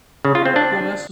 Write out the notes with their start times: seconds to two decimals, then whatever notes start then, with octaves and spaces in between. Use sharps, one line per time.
0.25 C#3
0.35 F4
0.45 C4
0.56 D4